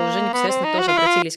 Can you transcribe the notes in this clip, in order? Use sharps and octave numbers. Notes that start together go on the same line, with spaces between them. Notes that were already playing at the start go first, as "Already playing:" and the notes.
Already playing: A#3
B3
C4
D#4
F#4
F4
E4
F4